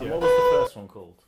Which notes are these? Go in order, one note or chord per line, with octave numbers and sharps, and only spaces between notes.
B4